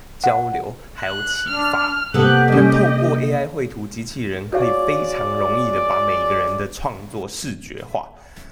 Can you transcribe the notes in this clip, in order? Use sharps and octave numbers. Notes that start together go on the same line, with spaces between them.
F#5
F#6
D4 F6
C3 A#3 B3 G4 A4 F#6
G3 C#4 D#5
G#3 F#4 C#5 D5 F5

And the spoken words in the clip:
交流，还有启发。那透过 AI 绘图机器人，可以非常容易的把每个人的创作视觉化，